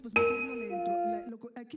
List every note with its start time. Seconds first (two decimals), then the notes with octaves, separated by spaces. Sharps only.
0.16 A#4 D#7
0.72 F4